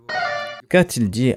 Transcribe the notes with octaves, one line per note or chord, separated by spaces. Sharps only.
D#5
F#5
F5
D5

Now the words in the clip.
Qu'a-t-il dit?